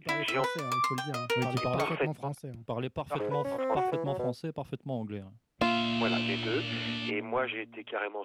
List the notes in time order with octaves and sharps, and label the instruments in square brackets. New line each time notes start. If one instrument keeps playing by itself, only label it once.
[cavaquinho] E4
E5
B4
D5
D6
C6
G5
D#5
A#4
G4
D#5
C#6
[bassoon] G#2
B4
C#4
C4
F#4
E3
F#3
B2
[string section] A#2 [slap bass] A#3 [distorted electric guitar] D4 E5 [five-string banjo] F4